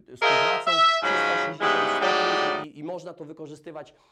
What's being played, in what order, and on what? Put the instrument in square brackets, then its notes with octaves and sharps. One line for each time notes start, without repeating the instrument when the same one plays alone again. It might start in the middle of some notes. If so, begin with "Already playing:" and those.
[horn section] F3 F4 G#4 A#4 D#5 E5
E5
G#2 C#3 F3 F#3 G#3 B5
G#2 G3 G#3 B3 C#4 E4
A2 F#3 G#3 D#4 G4 D5